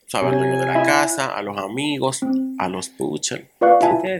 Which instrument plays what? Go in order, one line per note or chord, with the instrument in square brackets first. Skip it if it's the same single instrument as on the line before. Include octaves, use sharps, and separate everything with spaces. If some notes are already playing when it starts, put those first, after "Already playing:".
[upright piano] C3 [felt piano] G4 C#5 [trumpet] G#5
[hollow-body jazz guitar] E4 E5
[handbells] C4
F4 B4 D5 F5 C#6 F#6
E4 F4 E5 G#5 A5